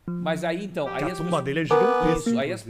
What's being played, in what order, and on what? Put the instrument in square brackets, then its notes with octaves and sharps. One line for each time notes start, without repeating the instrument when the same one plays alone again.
[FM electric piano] F3
[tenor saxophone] G4
[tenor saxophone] B3 [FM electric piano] A#4 G#5 D6
[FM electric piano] A#3